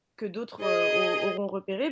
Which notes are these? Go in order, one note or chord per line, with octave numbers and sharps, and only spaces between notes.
G#4 D#5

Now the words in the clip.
que d'autres euh, auront repéré.